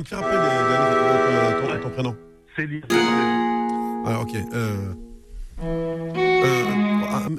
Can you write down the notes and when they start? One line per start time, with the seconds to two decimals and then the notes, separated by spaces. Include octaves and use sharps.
0.20 E2 G4 E5
2.90 A#3 F4 G#4 A#4 F#5
5.59 E3
6.15 F#4
6.65 G#3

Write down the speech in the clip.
petit rappel, euh, Danick, euh, ton, ton- Ouais. ton prénom. C'est Elias de Palaiso. Ah, ok. Euh, euh, ah,